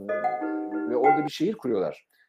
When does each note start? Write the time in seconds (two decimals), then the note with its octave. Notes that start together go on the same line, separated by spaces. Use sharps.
0.09 F#4 A4 C5 D#5
0.24 F#5
0.41 D#4 G4 B4
0.72 D#4 G4 B4
1.04 F#4 B4 G5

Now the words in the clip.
ve orada bir şehir kuruyorlar.